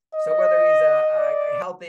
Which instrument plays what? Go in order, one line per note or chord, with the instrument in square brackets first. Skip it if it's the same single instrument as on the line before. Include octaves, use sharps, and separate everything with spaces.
[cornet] D#5
D5